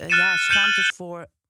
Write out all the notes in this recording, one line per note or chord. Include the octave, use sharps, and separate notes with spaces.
F6 F#6 A6 C#7 D#7 E7
G6 C#7 D#7 E7 F#7 G7
F6